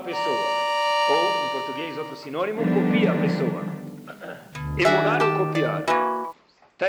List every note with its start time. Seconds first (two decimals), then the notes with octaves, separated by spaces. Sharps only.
0.11 D5 A#5
2.55 D3 D#3 F3 G3 B3 D4
4.55 D2 B2
4.85 D#3 D4 F#4 G#4 E5
5.20 G4 A5
5.55 D5
5.88 E3 A#3 F#4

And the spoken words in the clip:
pessoa. Ou, em português, outro sinônimo, copia a pessoa. Emular ou copiar. Está